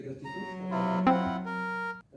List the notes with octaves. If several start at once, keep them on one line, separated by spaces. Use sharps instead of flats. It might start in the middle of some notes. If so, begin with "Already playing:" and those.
F#3 A#5
C3 E4 F4
C4 E4 F4 F#5
A#4